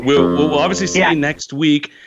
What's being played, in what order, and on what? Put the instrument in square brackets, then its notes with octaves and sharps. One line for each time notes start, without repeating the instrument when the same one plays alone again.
[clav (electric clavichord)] F2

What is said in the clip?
we'll we'll obviously see Yeah. next week.